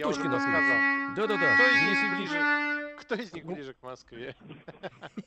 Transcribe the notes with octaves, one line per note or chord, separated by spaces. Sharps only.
C#4
C#4
D4